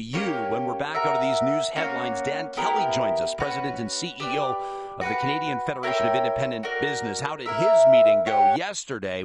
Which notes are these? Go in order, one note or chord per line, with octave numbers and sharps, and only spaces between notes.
A#3 C#4 G4 C#5
F#4 A#4 E5
A#3 C#4 F#4 C#5
B3 E4 G4 A#4
C#4 F#4 B4
G4 B4 D5
F#4 B4 F#5
E4 A#4 C#5 G5
F#4 A#4 D5
E4 A#4 E5
G4 C#5 F#5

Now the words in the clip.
you. When we're back out of these news headlines, Dan Kelly joins us, President and CEO of the Canadian Federation of Independent Business. How did his meeting go yesterday